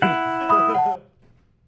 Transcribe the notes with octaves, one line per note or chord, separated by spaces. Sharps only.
E4 F#5
E5 B5 D#6
F#5 A5